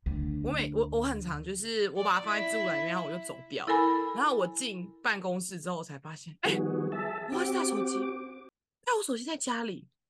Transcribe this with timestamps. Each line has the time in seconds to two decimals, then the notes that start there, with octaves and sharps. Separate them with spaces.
0.06 D2 D3
1.97 D5
2.27 E4
3.67 E4 A4 A#4 G#5 B5
6.45 D#3 F3 G3 B3 F#4 G#4
6.92 G#4 E5 A5
7.32 C4 F#4 G4 D6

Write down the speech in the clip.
我每我我很常就是我把它放在置物篮里面，然后我就走掉了。然后我进办公室之后，我才发现，哎。我忘记带手机，但我手机在家里。